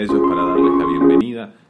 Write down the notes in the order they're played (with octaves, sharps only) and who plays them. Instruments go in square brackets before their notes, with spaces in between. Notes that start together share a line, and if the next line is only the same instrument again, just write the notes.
[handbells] C#4 F4 G#4 C6
C6
C6
C#4 F4 G#4
C#6
C6
C#6
C#4 F4 G#4